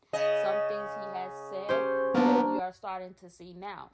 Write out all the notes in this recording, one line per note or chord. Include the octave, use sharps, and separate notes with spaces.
C#3 D#5
C#4 G4 C5
A#3 B3 D4